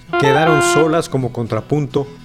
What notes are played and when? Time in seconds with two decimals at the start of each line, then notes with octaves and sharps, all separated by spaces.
0.13 F4
0.24 A4
0.35 G5
0.46 F4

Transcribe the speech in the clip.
quedaron solas como contrapunto